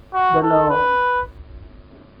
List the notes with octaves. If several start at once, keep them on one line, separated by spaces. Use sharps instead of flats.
F#4
A4
B4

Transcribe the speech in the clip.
بلا